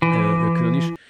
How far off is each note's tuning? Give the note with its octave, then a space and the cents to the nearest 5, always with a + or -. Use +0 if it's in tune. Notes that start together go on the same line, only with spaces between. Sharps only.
E3 +30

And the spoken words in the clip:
külön is,